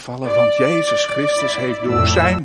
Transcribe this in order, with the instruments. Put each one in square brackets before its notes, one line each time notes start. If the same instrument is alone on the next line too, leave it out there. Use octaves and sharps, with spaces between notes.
[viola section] D5
[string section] E4
F2 A2 E6